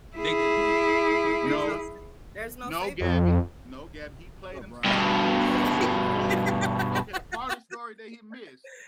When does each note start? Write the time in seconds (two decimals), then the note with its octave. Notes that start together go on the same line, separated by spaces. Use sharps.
0.17 E4 G#4
3.01 F2
4.86 G2 B2